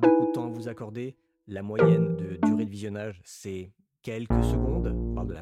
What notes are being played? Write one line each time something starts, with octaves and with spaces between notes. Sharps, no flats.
D#4 E4 B4 G#5
E3 F3 G4 A#4
A3 D4
A#1